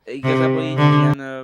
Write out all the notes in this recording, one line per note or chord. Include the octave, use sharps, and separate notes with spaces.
C3
D3